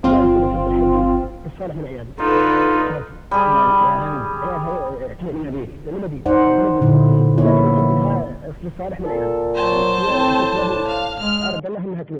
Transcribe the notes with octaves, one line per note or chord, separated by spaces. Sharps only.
G1 C4 F4
D3 D#4 F4 B4
G3 G#4
D#4 C5 D5 F#5
A#2 D3 E4
A#3 B3 E4 C#5
A#2 A4
F#3 C5 A5
A2 C4
D4
F5
G#3 F6